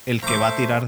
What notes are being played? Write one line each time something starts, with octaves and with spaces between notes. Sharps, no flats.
A3 C5 E5 A#5 C#6 D6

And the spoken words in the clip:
el que va a tirar